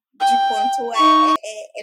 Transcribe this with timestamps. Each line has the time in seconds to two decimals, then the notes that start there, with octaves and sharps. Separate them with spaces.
0.20 G5
0.96 D#4 C#6